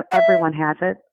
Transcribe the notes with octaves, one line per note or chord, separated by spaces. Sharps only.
F#5
E5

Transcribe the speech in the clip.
Everyone has it.